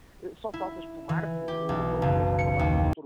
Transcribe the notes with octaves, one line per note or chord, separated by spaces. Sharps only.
E4
E3
G4
B1
F#1
C#7
D#2